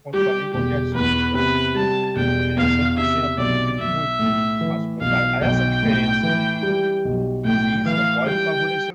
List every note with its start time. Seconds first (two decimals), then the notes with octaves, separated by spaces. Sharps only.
0.13 G3 G4
0.53 E1 G4
0.94 E2 B4
1.34 C3 B4
1.75 G3 A5
2.16 E1 G5
2.57 E2 F5
2.97 C3 E5
3.38 B1 D5
3.79 B1 E5
4.19 A2
4.61 E3
5.01 B1 F5
5.41 B1 G5
5.83 A2
6.23 E3
6.63 G3
7.05 B1
7.45 A2 G5
7.85 E3 F5
8.26 G3 G5